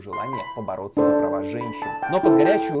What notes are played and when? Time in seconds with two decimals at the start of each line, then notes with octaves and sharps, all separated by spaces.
0.13 C6
0.33 B5
0.97 D4 A4 C5
1.61 B5
1.82 A5
2.03 G5
2.23 E4 A4 C5 G5
2.45 G5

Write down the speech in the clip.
желания побороться за права женщин. Но под горячую